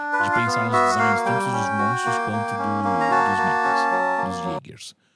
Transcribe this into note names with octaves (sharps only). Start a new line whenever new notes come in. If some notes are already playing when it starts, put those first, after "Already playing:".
Already playing: D4
B4
F4
F5
B3
F5
F#4 E5
A#3 F5
G3 G5
C#4
F#4
A#3
A#3
C#4
A#3
A#5
F#4 A5
A#3
C#4
F#3
A#3
F#3